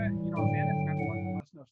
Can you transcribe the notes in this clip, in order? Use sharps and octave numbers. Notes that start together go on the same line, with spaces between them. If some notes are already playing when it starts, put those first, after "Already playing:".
Already playing: A2 E3 G3
G2 D3 F#3 G5
A2 F#3 F#5